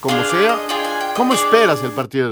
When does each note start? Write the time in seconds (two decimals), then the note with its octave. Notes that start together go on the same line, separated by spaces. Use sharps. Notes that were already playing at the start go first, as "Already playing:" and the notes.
0.08 D4 F4 G#4 F5
0.29 D5
0.49 D#5
0.69 D4 F4 G#4 G5
0.85 G#5
1.01 G5
1.15 D#5
1.31 D4 F4 G#4 D5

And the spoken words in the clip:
como sea, ¿cómo esperas el partido